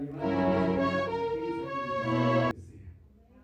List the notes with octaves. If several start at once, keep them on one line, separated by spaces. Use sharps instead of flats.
G2 F#3 C#4 E4 A#4
A#4
C#5
A#4
A#4
C#5
B2 A#3 E4